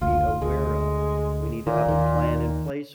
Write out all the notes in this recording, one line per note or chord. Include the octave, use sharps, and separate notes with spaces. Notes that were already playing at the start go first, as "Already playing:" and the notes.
F#1 D2 F4
D2 G#3
A#2 D#3
D#2 D#3